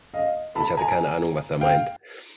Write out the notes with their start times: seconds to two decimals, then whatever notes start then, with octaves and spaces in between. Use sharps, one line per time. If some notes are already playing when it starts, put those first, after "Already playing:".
0.14 D#5 F5
0.55 A5 B5
0.77 G#5 A#5
1.61 F5 G5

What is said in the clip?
Und ich hatte keine Ahnung, was er meint.